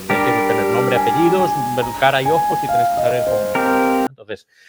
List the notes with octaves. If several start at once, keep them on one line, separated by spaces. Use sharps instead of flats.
G3 D4 G4 A#4 A#5
G#5
G#5
A#5
G#5
F5
D#5
C5
C4 G4 A#4